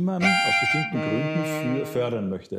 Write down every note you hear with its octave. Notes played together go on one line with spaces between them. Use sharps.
F5 G5
D#3